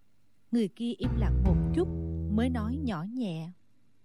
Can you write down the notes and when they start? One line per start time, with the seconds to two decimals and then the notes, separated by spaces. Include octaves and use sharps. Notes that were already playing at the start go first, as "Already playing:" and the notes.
1.04 B1
1.45 E2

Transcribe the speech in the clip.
Người kia im lặng một chút mới nói nhỏ nhẹ.